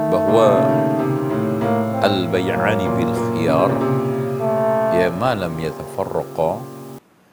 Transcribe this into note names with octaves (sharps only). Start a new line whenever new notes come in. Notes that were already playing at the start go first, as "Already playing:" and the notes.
Already playing: D#3 A3
A#2
C3
C#3
D#3
C3
A2
A2 A#3
C4
A#3
F#2
A#2
A#2
C#3
C3
A#2
C3
A3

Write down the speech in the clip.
bahwa al-bay'ani bil khiyar ya malam yatafarraqa